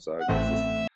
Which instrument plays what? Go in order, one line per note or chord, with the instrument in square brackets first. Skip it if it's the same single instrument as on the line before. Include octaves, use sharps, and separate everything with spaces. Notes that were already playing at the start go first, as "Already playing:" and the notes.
[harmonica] F#5
[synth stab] A1 A2 E3 A3 C4 [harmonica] E5